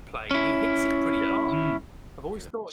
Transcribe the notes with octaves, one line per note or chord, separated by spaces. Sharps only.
C#4 E4